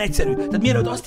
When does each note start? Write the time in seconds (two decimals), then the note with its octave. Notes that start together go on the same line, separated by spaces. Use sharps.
0.08 D3
0.22 G4
0.37 D4
0.51 G#3
0.66 A#2
0.80 F4